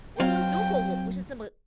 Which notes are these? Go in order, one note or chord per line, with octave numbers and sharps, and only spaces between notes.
F#3 C4 F5 G5